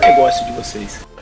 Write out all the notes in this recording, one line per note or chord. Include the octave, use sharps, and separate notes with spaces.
F5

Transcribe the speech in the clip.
negócio de vocês.